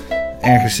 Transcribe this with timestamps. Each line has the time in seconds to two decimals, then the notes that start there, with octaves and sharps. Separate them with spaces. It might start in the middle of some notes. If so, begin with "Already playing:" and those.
Already playing: C#4 A4
0.11 E5
0.44 A5
0.48 F#5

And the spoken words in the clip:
ergens